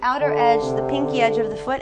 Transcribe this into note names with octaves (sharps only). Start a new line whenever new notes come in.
D3
C3
D3